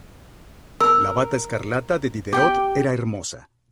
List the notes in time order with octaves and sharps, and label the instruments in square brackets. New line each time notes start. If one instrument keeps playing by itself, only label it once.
[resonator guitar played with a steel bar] A#4 [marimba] E6
[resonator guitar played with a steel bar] G4 G5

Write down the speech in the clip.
La bata escarlata de Diderot era hermosa,